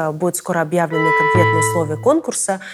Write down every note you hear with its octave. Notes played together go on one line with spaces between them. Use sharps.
A4 B5
A2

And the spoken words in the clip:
Будут скоро объявлены конкретные условия конкурса.